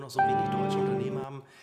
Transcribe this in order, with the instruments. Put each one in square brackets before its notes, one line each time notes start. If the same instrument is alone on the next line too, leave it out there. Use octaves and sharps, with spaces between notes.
[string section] D2 A2 G3 [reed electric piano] G5